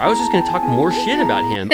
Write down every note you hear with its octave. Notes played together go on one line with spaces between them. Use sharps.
B3 E4 G#4 A#5
A5
G5
A5
G#5
B3 E4 G#4 G#5
A5
B3 E4 G#4 A#5
A#5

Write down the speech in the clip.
I was just going to talk more shit about him.